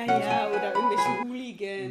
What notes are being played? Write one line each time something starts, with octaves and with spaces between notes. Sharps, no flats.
C#4 F#5
G#5
B4 G#5
B5
G#4 B5
G#5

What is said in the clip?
Ja, ja, oder irgendwelche also, Hooligans.